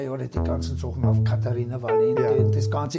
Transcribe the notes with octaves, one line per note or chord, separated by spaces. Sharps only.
E2
A2
A4
A4
G#2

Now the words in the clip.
Jahre die ganzen Sachen auf Katharina Valente, das Ganze